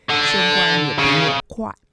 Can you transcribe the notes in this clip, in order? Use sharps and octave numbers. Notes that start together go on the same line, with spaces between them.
D3
C#3